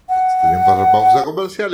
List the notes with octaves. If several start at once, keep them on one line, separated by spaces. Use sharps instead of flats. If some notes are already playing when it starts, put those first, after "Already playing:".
F#5